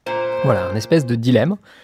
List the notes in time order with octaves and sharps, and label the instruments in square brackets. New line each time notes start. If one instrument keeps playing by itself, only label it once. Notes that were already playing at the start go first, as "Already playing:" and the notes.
[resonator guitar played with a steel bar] A#2 [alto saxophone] C5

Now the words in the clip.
Voilà, un espèce de dilemme.